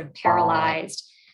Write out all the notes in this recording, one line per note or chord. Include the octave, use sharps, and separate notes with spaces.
F2 A2 F3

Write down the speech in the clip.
of paralyzed